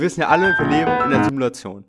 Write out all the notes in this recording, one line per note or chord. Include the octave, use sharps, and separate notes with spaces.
A5
G6
A#1
F#5
B3
E6
G#2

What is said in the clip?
wissen ja alle, wir leben in einer Simulation,